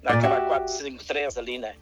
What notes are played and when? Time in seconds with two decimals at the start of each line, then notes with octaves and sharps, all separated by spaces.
0.09 A#2 D5
0.23 F#4 G4 E5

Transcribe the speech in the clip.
Naquela 453 ali, né?